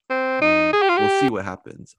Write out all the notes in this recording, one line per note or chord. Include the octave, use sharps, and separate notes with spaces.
C4
D#4
G#4
G4
F4
G4